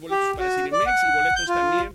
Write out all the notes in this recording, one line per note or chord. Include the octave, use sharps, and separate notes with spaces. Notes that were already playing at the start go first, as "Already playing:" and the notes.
G4
F#4
D5
F#5
G6
F4